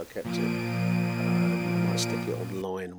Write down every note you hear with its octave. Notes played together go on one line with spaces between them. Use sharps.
A#2 F3 D7 D#7